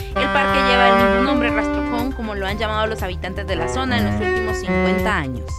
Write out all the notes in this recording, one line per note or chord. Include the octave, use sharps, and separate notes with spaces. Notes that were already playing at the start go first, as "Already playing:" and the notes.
G3
D4
B2
G#2
F#4
F#3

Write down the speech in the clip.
El parque lleva el mismo nombre, Rastrojón, como lo han llamado los habitantes de la zona en los últimos 50 años.